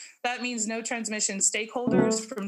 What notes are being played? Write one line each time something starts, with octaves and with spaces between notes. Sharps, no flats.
A3
F#3
A3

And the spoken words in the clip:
That means no transmission stakeholders from